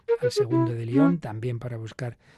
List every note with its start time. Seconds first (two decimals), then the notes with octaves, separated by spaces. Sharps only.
0.08 A#4
0.22 B4
0.36 G#4
0.51 E4
0.93 C#4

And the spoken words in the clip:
al segundo de León, también para buscar